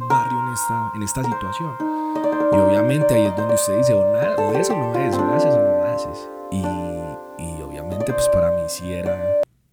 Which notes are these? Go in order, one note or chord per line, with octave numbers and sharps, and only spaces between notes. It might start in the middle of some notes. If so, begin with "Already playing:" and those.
Already playing: C5
A#4
A#4
C5
D#4
D#5
D5
C5
A#4
A#4
C5
D5
D5
D5
D#5
C5
D5
C5
A4
A4
G4
G4
F4
C4
D4
D4
D#5
D5
C5
D5